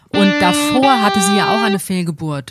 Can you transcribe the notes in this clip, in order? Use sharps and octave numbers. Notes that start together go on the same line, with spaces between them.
D4
G4